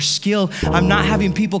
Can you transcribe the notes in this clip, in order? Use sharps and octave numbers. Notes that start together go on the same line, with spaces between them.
D2 D#3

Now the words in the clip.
skill. I'm not having people